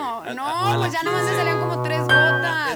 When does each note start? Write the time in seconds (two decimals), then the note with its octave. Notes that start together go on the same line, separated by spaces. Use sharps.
0.56 A#2
1.06 B2 G#4
2.09 C#4 G6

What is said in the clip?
A- no, a- a la pues ya nomás me 15. salían como tres gotas.